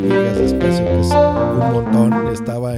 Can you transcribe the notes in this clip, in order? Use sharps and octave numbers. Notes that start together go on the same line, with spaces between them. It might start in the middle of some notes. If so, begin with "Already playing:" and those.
Already playing: G2
G3
C2
F3
F2
D4
A#2
A#3
A2
A#3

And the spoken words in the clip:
gigas de espacio, que es un montón. Estaba